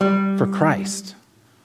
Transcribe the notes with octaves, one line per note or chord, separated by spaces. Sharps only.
G3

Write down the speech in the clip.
for Christ.